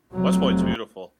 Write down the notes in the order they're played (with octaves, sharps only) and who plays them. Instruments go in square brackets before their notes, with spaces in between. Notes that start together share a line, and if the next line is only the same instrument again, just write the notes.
[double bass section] F1 F2 C3 F#3